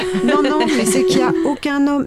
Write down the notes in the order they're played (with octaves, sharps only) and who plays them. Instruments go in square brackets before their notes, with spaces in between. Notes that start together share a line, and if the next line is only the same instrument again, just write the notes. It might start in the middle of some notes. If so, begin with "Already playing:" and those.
Already playing: [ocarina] F#4
G4
F#4
E4
E4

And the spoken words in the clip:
Non, non, non, mais c'est qu'il n'y a aucun homme.